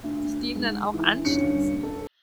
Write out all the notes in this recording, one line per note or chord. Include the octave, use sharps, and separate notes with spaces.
D2
G#2 G#3
E3
D#1 G2 D3 C#4 C#7
A4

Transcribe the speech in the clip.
sich dem dann auch anschließen,